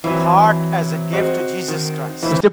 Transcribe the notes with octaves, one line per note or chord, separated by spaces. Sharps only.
E3 F#3 C4 E4
C4 F#4 C5 D#5
D#3
E3 A3 C4 E4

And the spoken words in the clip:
heart as a gift to Jesus Christ. usted